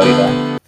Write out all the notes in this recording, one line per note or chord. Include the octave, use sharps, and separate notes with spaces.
D3 F3 A3 B3 D4 G4